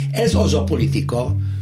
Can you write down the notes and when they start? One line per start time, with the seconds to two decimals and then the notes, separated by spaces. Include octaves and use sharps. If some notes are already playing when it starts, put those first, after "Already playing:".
Already playing: C#3
0.26 F3
0.33 F2 G3
0.81 C#3
1.28 G2